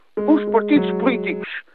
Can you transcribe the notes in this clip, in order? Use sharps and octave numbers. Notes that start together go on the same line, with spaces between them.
G#3
G#3
F#3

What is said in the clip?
os partidos políticos